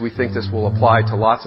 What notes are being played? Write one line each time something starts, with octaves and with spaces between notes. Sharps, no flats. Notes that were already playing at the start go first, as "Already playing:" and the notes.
G2
A2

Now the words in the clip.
we think this will apply to lots